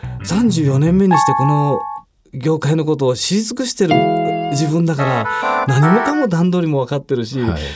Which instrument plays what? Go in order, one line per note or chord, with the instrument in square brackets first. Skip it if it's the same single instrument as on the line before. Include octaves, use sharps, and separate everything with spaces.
[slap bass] B1
G2 D#3 G3
C2 B3 C4 D4
B2 D#3
G#2 B2 E3 G3
C#2 C3 D#3
[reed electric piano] G#5 A5 C#6
[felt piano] E3 G#3 F#4 [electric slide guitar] F5
[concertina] C#4 A4 D#5 E5
A4 B4
A3 B3 C4 D4 D6
G#4
E4 F#4 G4 A4 A#4
F#4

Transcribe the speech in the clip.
34年目にしてこの 業界のことを知り尽くしてる自分だから何もかも段取りも分かってるし、はい、